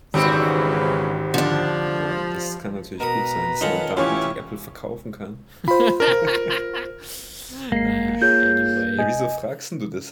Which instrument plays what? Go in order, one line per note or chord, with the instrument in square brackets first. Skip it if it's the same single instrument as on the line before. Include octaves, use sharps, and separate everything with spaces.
[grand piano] G#1 [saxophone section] G#2 C#3 E3 [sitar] G3 C4 F#4
[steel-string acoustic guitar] D3 D4 [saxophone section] F3
[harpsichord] B2 D#6 [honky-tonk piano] A#4 [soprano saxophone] B4 [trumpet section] A#5
[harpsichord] D#3 C#4 F#5 [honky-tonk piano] D#4 F4 A4
[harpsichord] A2 [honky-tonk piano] E3 C#4 F4 [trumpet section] E4 G4 C#6 [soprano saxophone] C#5
[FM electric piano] F4 C5 [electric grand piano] B5
[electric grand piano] A#4
[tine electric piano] G#1 G#3 C7 [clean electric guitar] A#3
[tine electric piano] F4 G#4 C#5 [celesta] G6
[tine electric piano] D#5 G#5